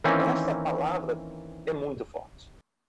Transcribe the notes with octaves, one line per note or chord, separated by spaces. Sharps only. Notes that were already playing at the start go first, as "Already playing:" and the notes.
D#3 E3 A#3 C4 C#4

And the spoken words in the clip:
essa palavra é muito forte.